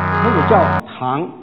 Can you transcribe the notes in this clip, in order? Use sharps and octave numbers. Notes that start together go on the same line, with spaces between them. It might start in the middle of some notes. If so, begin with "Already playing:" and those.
Already playing: F#2 D#3 F#3
G#4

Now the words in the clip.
天主教堂。